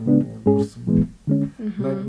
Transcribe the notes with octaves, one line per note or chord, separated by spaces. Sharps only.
C#3 G#3 B3 D4
G#2 G#3 C#4 G#4
A2 E3 G#3 B3
D3 G#3 C#4